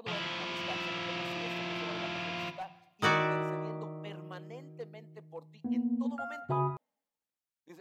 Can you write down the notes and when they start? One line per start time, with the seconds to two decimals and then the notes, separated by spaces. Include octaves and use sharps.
0.08 F3 E4
3.02 D#3 E4 F#4 D5 F#5
5.64 A#3 B3
6.18 F5 F6
6.49 C#3 F#4 E5 G#5 B5 D#6